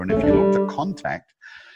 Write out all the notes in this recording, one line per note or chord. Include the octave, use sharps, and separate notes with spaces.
A3
C#4
D4
G3